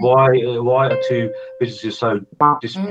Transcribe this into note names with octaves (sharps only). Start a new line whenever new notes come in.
C5
D3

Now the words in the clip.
why why are two businesses so dis, mm.